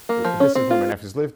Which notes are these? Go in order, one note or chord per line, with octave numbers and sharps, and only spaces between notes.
A#3
F3
C#4
C4
F4